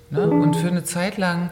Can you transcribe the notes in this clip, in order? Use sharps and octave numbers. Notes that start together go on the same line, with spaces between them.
G#4
E3
D4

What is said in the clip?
Ne? Und für eine Zeit lang